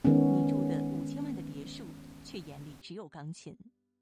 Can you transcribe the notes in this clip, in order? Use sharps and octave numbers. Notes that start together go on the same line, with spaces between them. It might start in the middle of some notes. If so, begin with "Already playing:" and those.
D#3 G#3 B3 C#4